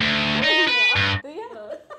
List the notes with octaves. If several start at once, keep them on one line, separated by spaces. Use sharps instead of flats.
D2
D#4
B4
G2